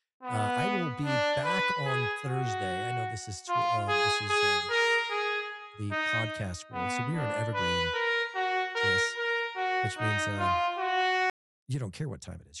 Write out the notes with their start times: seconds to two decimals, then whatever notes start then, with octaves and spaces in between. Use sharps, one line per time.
0.23 B3
1.04 D4
1.45 B4
1.85 G#4
2.26 F#4
3.49 F4
3.88 G#4
4.29 G#4
4.70 A#4
5.11 G#4
5.91 D#4
6.73 B3
7.14 D4
7.54 B4
7.94 A#4
8.35 F#4
8.76 A#4
9.17 A#4
9.56 F#4
9.98 D#4
10.39 F4
10.79 F#4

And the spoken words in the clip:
Uh, I will be back on Thursday. I know this is tw- uh, this is um, the podcast world, so we are in evergreenness which means um, you don't care what time it is.